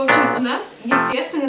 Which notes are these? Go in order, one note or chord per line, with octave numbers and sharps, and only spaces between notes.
B1 A#2 F#3 B3 D4
C3 F3 A3